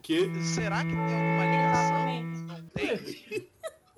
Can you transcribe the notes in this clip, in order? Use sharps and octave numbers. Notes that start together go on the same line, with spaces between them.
E3
C#4 A4